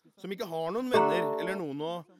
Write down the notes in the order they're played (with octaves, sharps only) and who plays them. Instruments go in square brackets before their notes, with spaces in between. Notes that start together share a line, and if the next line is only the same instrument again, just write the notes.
[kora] A3 D4 F#5 [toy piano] G4 A#5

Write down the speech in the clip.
Som ikke har noen venner eller noen å